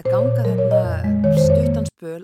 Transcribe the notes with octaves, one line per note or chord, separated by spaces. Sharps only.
A#2 C5
C#5
A#2
F#3 A#4
C#5
A#2
D#5
F2
G#3
D#3 C#5
C5
F2
C#5
A#3